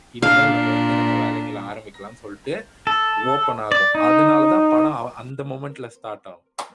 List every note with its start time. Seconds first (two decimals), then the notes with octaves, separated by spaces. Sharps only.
0.22 A#2 D4 F5
2.87 A4
3.72 D5
3.95 D#4